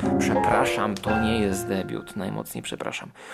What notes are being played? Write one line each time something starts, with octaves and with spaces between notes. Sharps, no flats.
F2 G#2 C#3 F3 G3 C#4
A4 C5 G#5 A#5
F4 A#4 B4 D5 F#5
E1 C5 G5 F6 G6 E7
F4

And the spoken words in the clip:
Przepraszam, to nie jest debiut, najmocniej przepraszam.